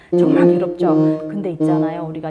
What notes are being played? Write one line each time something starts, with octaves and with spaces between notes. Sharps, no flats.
F3
D#3
F3
F3
D#3
D#3